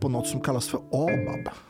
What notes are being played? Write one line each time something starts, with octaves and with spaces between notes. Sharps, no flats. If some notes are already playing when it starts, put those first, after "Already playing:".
D3 E4
E1 D3 C5 G#6 C7 D7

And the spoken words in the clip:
på något som kallas för ABAB.